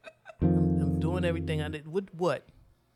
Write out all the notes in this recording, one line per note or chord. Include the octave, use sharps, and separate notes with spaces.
F2 D#3 F3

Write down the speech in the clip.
I'm I'm doing everything I did. What? What?